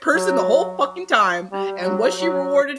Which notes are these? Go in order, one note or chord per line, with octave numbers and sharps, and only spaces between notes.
F#3
G3
F#3
F#3